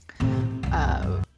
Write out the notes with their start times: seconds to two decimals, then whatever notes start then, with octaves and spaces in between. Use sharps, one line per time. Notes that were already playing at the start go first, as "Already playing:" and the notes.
0.20 A2 C3
0.40 A2
0.63 C2 F#2
1.02 F#2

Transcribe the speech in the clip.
uh,